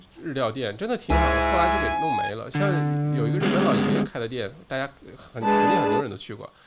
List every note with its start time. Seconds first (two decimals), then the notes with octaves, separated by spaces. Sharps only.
1.10 C#2 G#2 E4 G#5
2.55 D3
3.41 D3 G3 G#3 B3 C#4
5.44 G#3 D4 G#4 B4 A5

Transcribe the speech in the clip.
日料店，真的挺好的，后来就给弄没了。像有一个日本老爷爷开的店，大家很肯定很多人都去过，